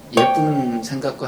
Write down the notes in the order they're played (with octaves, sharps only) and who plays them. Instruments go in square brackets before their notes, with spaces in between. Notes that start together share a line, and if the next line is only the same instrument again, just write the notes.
[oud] C#5 [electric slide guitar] G5